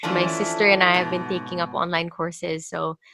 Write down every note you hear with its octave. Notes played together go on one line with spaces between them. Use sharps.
E3 F3 A3 C#4 D4
G#2 B2